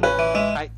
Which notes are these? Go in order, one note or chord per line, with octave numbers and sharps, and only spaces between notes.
C#4 B4
E3
G#3 E5